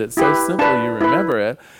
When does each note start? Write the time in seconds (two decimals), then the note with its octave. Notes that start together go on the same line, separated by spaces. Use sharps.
0.17 E4 G4 B4
0.59 D4 B4 A5
1.01 E4 B4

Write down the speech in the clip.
It's so simple you remember it.